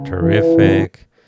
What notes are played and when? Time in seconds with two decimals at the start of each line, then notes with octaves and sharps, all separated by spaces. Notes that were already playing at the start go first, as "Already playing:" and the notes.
Already playing: C#2 C#3
0.21 E3
0.59 F#2 C#3 F#3 E4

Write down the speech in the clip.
Terrific.